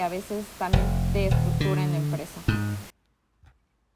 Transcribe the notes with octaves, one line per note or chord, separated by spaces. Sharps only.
F1
D#1
D3
G#2